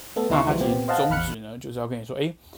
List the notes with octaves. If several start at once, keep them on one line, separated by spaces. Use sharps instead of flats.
A3 B3 A4
D2 B2 D#4 E4 C6 C#6
C2 E3 F3 G3
A#2 B3 C4 G4
C5 D#5 F5 F#5 A5
A1 E2 B5 F6 F#6 C#7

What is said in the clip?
那它其实宗旨呢就是要跟你说，哎，